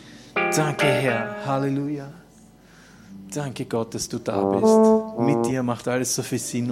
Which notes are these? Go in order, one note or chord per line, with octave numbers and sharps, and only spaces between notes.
F3 G#3 G4
G3 G#3 D4 A4 F5
G#3
G2
A3
A#2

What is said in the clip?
Danke, Herr. Halleluja. Danke, Gott, dass du da bist. Mit dir macht alles so viel Sinn.